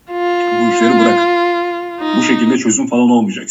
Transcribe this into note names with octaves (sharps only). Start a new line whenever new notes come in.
F4
D#4